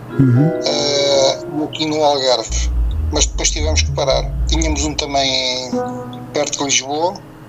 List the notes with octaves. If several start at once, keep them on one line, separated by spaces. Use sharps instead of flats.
B3 E4 F4 G#4
D#4 F#4 B4 D#5 E5 G5
B3 F4 G#5
G4
E4 F4 C#5 D#5 A#5
A#1
A1
D#2
A1
F#1
D#2
C#3
F#1
A#1
C#2
B3